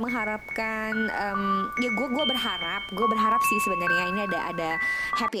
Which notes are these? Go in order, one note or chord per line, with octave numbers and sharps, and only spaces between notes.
C#7
C#7
F#6
D6
C#7
G7
C#7
C#6
E7
G6
G6
B6
D6